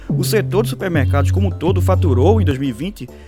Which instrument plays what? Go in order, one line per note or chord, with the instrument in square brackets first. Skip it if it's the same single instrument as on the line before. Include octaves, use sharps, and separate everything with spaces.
[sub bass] C#3
C3
F#2
F#2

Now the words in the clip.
o setor de supermercados como um todo faturou em 2020